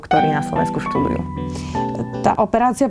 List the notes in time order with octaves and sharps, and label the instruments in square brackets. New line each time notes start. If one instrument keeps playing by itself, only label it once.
[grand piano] F#5
[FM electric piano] E3 G3 B3 [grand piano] G5
[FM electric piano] E3 G3 B3 [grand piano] A5
[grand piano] C#6
[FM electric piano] E2 D3 F#3 B3 [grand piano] B5
[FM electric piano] E2 D3 F#3 B3
[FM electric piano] B2 A3 C#4 G4 B4 [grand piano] A5
[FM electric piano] B2 A3 C#4 G4 B4